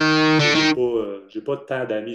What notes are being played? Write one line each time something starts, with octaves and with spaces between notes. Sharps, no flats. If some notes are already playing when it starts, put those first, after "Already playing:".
Already playing: D#3
D3
D#3